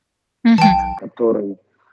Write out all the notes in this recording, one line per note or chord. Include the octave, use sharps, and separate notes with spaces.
E3 G5 A5
B1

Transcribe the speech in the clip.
угу. который